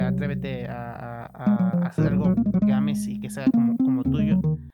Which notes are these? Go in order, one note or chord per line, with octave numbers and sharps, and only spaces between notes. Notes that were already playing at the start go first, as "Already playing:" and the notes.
Already playing: C2 C3 F#3
G#3
F#3
F3
C2 A#2 D#3
F#3
F#3
A#3
G#3
F#3
G#3
C4
A#3
C4
D#2 C#3 C4
G#3
F#3
D#3